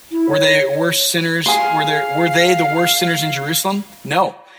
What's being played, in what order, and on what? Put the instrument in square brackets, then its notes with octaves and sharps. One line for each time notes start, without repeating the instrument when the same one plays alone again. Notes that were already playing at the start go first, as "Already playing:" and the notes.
[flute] E4
C#5
[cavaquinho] G#4 C6 [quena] F5